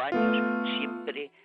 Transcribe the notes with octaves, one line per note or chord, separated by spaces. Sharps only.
A3 B3 F4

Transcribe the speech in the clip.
años siempre